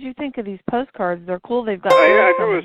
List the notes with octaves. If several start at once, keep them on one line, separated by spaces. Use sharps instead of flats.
C5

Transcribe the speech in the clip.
you think of these postcards? They're cool. They've got I, I thought it